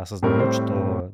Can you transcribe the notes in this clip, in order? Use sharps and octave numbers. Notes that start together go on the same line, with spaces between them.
A2 G3 C4 A#4
C5